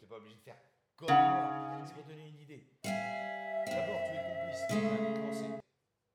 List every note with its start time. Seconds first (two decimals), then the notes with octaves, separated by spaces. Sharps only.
1.08 C#3 D#4 F#5
2.84 G3 E5 F5 G#5
3.67 F#2 C4
4.69 C#3 G#3 A3